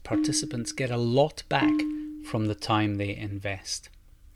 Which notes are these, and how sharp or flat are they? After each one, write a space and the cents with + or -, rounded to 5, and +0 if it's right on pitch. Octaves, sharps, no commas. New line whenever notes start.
D#4 -25
D#4 -45